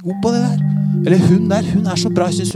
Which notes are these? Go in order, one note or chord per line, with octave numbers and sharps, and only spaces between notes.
G3
D3
D3
G3
D3
F4
F3
G2
D4
F3
A2
F4
G3
A2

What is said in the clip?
god på det der. Eller hun der hun er så bra. Jeg syns